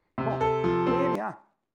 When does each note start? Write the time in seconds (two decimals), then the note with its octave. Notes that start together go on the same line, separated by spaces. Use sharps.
0.18 C3
0.41 A4
0.64 F3
0.87 C4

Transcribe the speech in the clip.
Bom, DNA,